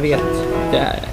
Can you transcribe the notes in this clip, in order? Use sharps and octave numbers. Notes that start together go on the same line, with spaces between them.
E3 F#4
G#3 E4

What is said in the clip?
vet, jag,